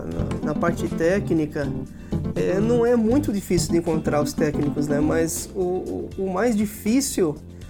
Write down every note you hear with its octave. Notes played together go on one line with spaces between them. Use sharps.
F1 F2 C3 E3 G#3
F3 A3
G#3 B3
G#3 B3
F1 F2 C3 G#3 B3
F3 A3
F3 A3
E3
D2
C3
D2 C3
F1 F2 D3 E3 G#3
F3 A3
D3 F3
E3
F1 F2 D3
G#1 G#2
G#1 G#2 D3 F3
G#3 B3
F3 A3
D2 C3 G#3 B3
B3 D4
A3 C4
D2 C3 G#3 B3
A3 C4
B3 D4
A3 C4
E1 E2 B2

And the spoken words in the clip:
na, na parte técnica, é, não é muito difícil de encontrar os técnicos, né? Mas o, o, mais difícil